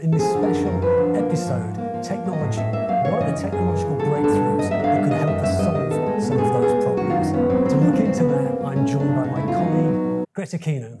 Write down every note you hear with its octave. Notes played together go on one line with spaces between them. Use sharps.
A4
F3 G#4
D3
A#4
F#2
F#2 A#4
F3 B4
D3
A#3
F3
G#2
G#2
A#3
F3
A#3
F#3
D#5
A2
A2 E5
A#3 E5
F#3 F5
E3 C#5
C#3 D#5
F#2
F#2 G#4
E3
C#3
F#3 A4
D3
A4
G2
A3
F#3 D#5
E5
D3 F5
G3 E5
D#3 D#5
F#2 E5
F#2 E5
G3 D#5
D#3 D#5
B3 A4
G#3
B2
A4
B2 G#4
B3
G#4
G#3
F#3
D#3 F#4
F4
F#2 D#4
B3 C#4
F#3 C4
D#3 C4
A#3 D4
C4
F#3
C4
C#3 B3
C#3 C4
A#3
F#3
A3 C#4
F#3
D4
C#3
C#3 D#4
A3 E4
F4
F#3 D#4
B3
F#3
B2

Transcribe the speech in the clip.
In this special episode, technology. What are the technological breakthroughs that could help us solve some of those problems? To look into that, I'm joined by my colleague, Greta Keenan.